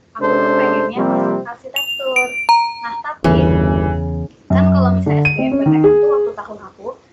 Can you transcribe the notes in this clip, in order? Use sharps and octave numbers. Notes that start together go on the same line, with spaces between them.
C3 G#3 C#4 D4 A4 C5
C3 F3 G3 A#3 C4
F7
D7
A#5
G1 E2 C#3 E3
F#2
D3
D#7
C4
C#4
D#3
G#4